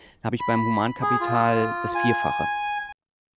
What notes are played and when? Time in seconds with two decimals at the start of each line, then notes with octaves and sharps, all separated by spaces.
0.40 B5
1.02 G#4
1.20 F4
1.95 G#5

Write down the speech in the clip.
habe ich beim Humankapital das Vierfache.